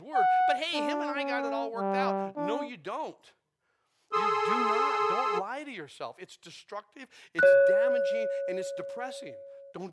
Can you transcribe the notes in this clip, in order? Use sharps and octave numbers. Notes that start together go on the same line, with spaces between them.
F#5
D4
C#4
G3
D4
G#4 A4 C6 D#6 E6
C#5 F#6